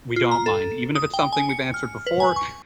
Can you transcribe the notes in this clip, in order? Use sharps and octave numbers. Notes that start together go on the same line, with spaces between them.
F4
A#5
A4
D#6
G5
G#5
C#7
F6
B4
G#5
C#6